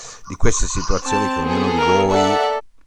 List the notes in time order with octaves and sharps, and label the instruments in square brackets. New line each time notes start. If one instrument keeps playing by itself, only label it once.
[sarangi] C4 [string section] A5
[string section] B3 G#4 A4
[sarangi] A#4
[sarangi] A4 [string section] D5 E5 F#5